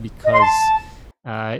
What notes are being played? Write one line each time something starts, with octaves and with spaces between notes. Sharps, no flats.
D#5
C6
A5